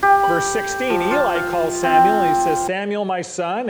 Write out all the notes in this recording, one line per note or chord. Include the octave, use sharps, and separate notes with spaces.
G4
B5
F3
F4
F5
C4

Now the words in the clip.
Verse 16, Eli calls Samuel and he says, Samuel, my son.